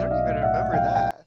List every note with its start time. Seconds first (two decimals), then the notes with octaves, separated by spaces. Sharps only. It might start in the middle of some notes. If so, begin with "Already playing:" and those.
Already playing: B1 D5 E5
0.11 D#5 F5
0.27 A2
0.42 E5 F#5
0.73 B1 F5 G5
0.95 G5